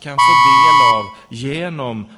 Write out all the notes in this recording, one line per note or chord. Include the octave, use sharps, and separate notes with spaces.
B5 C#6